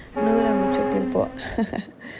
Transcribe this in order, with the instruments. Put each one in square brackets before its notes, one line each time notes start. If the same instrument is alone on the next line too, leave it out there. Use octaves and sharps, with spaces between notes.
[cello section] C4 [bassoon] C#4 [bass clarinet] G#4